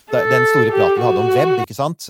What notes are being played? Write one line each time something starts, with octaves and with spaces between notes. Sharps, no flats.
A4
G4
F#4